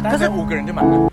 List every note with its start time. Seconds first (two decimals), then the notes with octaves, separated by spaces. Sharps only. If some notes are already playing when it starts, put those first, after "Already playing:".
Already playing: C#2 C#3
0.80 C#3 E3 A3 F#5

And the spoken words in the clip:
大概五个人就满了。